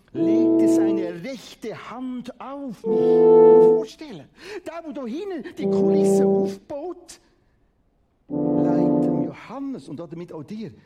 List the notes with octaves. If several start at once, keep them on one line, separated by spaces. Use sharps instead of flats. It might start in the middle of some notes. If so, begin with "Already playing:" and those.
B2 A3 E4 A4
E3 B3 F4 A4
A2 E3 G3
E2 D3 F3 B3 D4